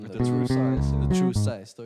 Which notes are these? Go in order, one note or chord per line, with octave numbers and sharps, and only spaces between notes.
B2
C3
C#2
F#3
G#2